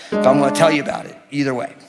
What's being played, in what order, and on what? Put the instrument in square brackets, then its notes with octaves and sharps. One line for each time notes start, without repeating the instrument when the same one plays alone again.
[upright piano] G#3 [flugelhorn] D4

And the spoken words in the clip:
But I'm going to tell you about it either way.